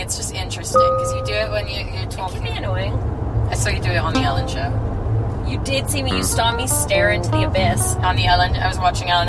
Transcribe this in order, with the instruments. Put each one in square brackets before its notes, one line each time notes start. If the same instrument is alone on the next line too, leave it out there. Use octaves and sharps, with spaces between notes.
[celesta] C5 D#6
[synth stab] C4
[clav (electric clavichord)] F#2
A#4
A#4
D4
F3
D#4
C#2
F#4